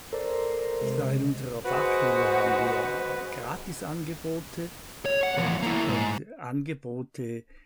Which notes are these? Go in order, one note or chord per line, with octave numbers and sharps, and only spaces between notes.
A4 A#4 C5 D5
C3 G#3
G#3 F#4 B4 C5
C#5
F#5
E2 F3
A#3 E4
G#2